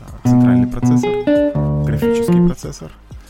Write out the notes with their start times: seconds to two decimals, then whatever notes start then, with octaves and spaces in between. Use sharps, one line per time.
0.25 B2
0.83 B2
1.03 G#4
1.27 D4
1.55 D2
2.02 A#3
2.28 F3